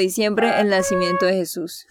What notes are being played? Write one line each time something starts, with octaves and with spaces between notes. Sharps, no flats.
G4 D#5 F5 G5 G#5
C#5